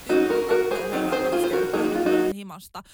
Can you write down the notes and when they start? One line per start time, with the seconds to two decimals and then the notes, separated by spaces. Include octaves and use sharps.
0.09 F#3 C#4 D#4 F#4
0.30 F#4 A#4
0.50 F#4 A#4
0.71 G#4 C5
0.92 D#3 F#3 C4 D#4
1.12 G#4 C5
1.32 F4 G#4
1.44 C5
1.53 F#4 A#4
1.73 D#3 A#3 D#4 G#4
1.84 F#4
1.95 F4
2.06 D#4 F#4